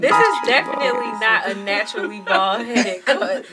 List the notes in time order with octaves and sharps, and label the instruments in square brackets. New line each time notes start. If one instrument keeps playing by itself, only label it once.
[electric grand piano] G#5 A#5 B5 D#6 F6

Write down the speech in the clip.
This is definitely not a naturally bald headed cut.